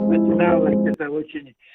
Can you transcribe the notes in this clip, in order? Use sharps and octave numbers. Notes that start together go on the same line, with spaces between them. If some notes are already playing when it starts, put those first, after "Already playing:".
Already playing: F3 G#3 C4
E4
F3
C4
G#3